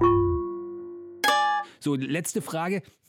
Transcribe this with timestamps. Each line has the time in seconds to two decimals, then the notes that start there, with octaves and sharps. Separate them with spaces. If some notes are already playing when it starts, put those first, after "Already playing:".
0.01 F4 C#6
1.24 D5 G#5